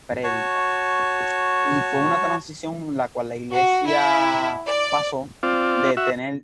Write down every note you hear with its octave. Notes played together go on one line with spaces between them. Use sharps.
F#4 C#5 A5 C#6
F#4
E4
D5
C4 F4 D5
F#4 E5